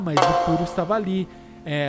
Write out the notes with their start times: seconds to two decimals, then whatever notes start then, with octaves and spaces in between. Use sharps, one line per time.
0.17 F#3
0.22 F3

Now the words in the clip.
mas o Kuro estava ali. É,